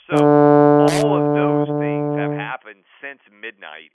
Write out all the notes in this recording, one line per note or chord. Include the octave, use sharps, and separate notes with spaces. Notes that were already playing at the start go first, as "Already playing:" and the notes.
D3
D3
D3